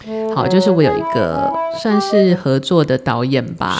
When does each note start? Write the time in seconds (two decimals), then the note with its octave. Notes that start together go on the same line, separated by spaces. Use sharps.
0.05 A3
0.33 F#3
0.82 G#4
0.97 E4
1.30 C#4
1.50 E4
1.90 G4
2.12 D#5
2.24 F#3